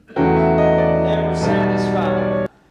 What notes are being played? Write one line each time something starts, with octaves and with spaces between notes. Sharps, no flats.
E2 C#3 F#3 A3 G5
E5
D#5
D5
B1 B2 G3
C#5
D5
C#5